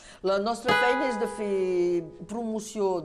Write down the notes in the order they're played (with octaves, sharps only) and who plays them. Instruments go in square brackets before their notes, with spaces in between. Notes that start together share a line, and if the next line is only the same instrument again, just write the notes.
[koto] G#4 B4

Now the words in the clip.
La nostra feina és de fer promoció